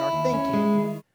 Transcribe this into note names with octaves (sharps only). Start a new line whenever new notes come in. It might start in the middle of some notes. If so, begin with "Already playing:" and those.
Already playing: E4
D#2
C#4
G#3
D#3